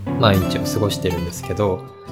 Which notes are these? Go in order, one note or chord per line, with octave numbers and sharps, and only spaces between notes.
D#2 C#3 F3 B3 C#4
C4 D4